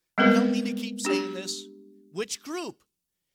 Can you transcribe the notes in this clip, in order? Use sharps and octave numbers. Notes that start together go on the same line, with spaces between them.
G3 G#3 B3 C4 A#4 B4
D4 G4